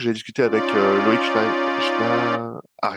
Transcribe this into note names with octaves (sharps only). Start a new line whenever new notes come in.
C#4 D#4 F4 D5